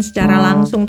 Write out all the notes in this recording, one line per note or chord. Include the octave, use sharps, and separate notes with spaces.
D3 G#3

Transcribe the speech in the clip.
secara langsung